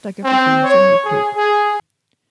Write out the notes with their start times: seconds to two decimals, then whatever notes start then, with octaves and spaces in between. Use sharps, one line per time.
0.24 C4
0.64 C#5
1.05 G#4
1.36 G#4